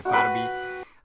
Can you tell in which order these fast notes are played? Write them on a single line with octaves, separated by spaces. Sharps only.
F#4 G5 B4